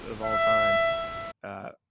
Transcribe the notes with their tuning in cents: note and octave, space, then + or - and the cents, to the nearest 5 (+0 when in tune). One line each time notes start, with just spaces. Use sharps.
E5 +15